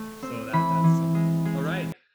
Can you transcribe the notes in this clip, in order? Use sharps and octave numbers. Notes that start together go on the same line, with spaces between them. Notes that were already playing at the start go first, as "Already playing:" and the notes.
Already playing: A3
C4
E3 B5
E3
G#3
G#3